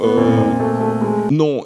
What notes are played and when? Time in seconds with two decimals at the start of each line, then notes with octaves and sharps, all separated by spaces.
0.04 B3
0.17 A#2 C4
0.37 A#2
0.60 A3
0.80 A3
1.01 G#3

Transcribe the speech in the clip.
Euh, non,